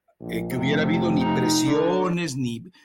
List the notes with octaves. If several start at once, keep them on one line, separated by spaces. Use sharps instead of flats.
A#1
F1 C3
C3
D#4
D3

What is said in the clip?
eh, que hubiera habido ni presiones, ni,